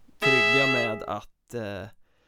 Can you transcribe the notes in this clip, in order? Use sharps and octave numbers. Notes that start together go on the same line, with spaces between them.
G#4 E5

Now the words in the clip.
trygga med att eh, Eh,